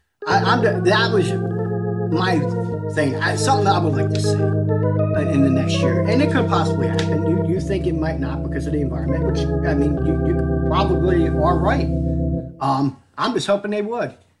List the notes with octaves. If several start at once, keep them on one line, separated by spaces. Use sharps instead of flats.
G#4
A2 F3 A4
A#4
G#4
F#4
G4
G#4
A4
G#4
A#4
B4
A#4
G#2 D#3
A4
G#4
G4
G#4
G4
A4
B4
D#5
G2 E3
C#5
B4
C5
B4
A#4
D2 C#3 E3
C5
B4
A#4
A4
G#4
D2 C3 E3 G4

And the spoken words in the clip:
I, am that was my thing. I, something I would like to see. Uh, in the next year, and it could possibly happen. You you think it might not because of the environment, which I mean, you, you probably are right. Um, I'm just hoping they would.